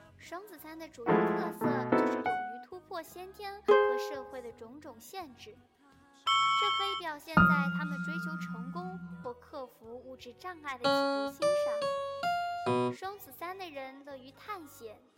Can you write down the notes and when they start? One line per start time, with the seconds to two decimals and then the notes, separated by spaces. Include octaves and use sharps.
1.06 F3 G#3 A3 E4 F#4
1.61 B2 A3
1.92 B3 C4 D#4 E4 F#4 A4
2.26 F#5
3.68 G#4 C5
6.27 C#6 E6 G7
7.37 F3 F#3 D#6 F6
10.84 C#4
11.42 D5
11.82 C#5
12.23 F5
12.67 B2